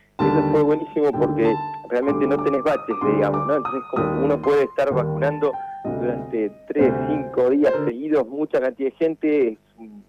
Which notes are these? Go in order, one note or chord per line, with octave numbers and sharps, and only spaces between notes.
D#2 D3 G3 A5
D#2 D3 G3 G5
A5
C6
D2 D3 G3 D6
D6
D#6
D6
D2 D3 G3 C6
D6
D#6
D#2 D#3 G3 D#6
C6
D#2 D#3 G3
A5
G5
D2 C3 G3 D#5
D2 C3 G3 C5
C5
D3 A#4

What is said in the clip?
eso fue buenísimo porque realmente no tenés baches, digamos, ¿no? Entonces como uno puede estar vacunando durante tres, cinco días seguidos, mucha cantidad de gente, es